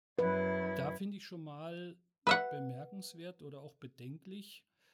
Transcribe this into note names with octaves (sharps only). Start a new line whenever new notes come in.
F#2 E4 B4
B4 E5 F#5